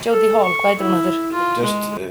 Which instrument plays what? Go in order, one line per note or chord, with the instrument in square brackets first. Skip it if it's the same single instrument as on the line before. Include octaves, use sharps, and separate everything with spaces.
[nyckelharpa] A4
C#6
E4
F4
G#3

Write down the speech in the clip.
Jodie Hall, hvað heitir hún eftir? Just, uh,